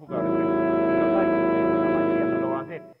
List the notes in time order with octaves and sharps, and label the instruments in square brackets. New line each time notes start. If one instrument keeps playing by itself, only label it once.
[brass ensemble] G#1 D#2 F#3 E4